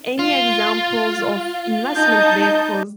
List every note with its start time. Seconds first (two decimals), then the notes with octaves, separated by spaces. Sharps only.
0.19 F4
1.95 D#4 D#5 A5 G6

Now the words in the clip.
any examples of investment vehicles